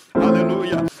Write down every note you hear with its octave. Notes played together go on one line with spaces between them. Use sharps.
E3 A3 C4 C#4 F4 C5
E3